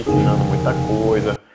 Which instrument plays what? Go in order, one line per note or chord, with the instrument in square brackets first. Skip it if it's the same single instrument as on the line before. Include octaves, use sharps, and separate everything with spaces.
[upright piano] F1 D#2 C#3 G#4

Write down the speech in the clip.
ensinando muita coisa.